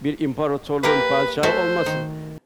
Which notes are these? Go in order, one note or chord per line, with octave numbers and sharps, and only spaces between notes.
A#3 G4 A#4 B4
A3 F#4 C5 E5
D#3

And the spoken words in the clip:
bir imparatorluğun padişahı olmasın.